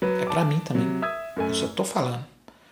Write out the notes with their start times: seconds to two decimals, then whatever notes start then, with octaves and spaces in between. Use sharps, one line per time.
0.02 F#3 B4
0.27 A5 D6
0.75 C3 F#3
1.02 E5 D#6 E6 G#6
1.36 F#2 A3 G#5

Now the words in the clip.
É para mim também. Eu só tô falando.